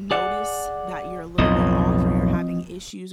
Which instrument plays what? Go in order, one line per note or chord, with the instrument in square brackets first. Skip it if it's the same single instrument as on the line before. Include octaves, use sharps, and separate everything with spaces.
[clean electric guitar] G#4 D5 F#5
[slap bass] B1 F2 A2 [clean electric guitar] F3 C4 D#5